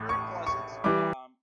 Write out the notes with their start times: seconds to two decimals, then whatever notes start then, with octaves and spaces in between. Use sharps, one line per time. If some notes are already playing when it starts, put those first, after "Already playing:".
Already playing: A1 A2
0.09 C#6
0.47 C#6
0.84 E3 G3 D6